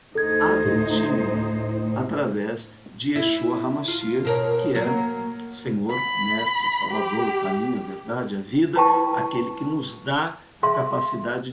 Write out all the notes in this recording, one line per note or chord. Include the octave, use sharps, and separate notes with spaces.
D2 D#4 A4 C5 G#6
A2
E4
F4
B2 A#4 C#5
F#3 A#3
B5
G4
E4 F4 B4 G5 A5 C#6
G#4 E5 F5 C6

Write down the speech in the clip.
adotivo, através de Yeshua Hamashia, que é Senhor, Mestre, Salvador, o caminho, a verdade, a vida, aquele que nos dá a capacidade